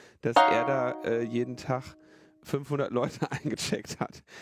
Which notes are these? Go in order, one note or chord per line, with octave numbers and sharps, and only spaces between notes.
D#4 F#4 C#5 F5